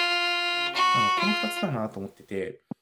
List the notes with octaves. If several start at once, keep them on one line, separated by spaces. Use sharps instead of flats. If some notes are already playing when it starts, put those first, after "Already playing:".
Already playing: F4
F#4
F4